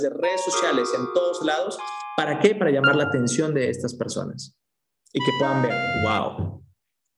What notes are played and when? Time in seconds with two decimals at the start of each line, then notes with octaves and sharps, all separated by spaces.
0.23 C#5 A#5
0.53 F4 F#4 G#4 A#4 D6 D#6
1.79 G#5 C6 D6
2.84 F6
5.20 B5
5.41 D#4
5.70 F5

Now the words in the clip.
de redes sociales, en todos lados. ¿Para qué? Para llamar la atención de estas personas y que puedan ver, wow,